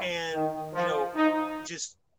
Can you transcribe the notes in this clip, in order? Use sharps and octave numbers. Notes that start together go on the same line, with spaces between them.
D#3
F3
D#4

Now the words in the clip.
And you know, just